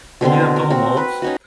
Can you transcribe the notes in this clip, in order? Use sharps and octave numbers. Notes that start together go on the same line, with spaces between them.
B2 D3 C4 C6
A#4
C4 F#4
B4
C#4 D#4 F#4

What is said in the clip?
Není tam toho moc,